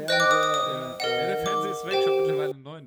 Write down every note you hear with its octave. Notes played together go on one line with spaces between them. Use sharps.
C5 D#5 G5 F#6
D6
D#6
D#6
D#6
A#4 D#5 F#5
D6
G4 C5 G5